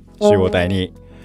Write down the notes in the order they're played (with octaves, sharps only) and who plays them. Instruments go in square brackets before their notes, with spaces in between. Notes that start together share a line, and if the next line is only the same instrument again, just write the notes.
[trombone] G#3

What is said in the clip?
集合体に。